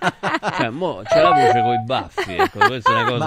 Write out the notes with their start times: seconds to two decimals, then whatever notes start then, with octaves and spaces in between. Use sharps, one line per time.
1.12 E5
1.18 D#5
1.25 C#6
1.32 F#5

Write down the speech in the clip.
cioè, mo c'è la voce con i baffi, ecco, questa è una cosa...